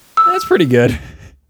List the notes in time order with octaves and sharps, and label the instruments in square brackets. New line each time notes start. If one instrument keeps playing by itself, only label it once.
[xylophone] E6